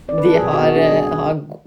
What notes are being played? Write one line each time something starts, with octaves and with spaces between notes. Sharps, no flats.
C4 D5
B4
C4 A4
G#4
B2 G4
F#4
B3
F#4
D4 G#4
G3 G#4
C#4